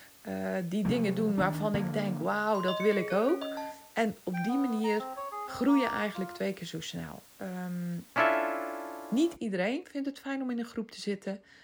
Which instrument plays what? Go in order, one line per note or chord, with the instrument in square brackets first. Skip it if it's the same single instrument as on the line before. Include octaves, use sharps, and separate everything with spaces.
[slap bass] C3 F3 F#3 A3
D2 D#3 A#3 D4
D3 A#3
[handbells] C6
D#5
C#7
G#4
C#5
C#4
D#5
A5
[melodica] G5
B3
A#5
C4
C#5
G#4
C4
A#3
F4
[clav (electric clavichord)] C#4 D4 E4 F4 A4 E5